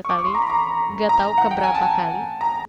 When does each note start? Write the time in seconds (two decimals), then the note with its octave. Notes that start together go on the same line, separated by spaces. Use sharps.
0.05 C#6
0.09 D6
0.18 C#6
0.26 C6
0.35 A#5
0.42 B5
0.50 A#5
1.09 A#5
1.38 F#5
1.51 G5
1.63 G#5
1.75 A5
2.41 A#5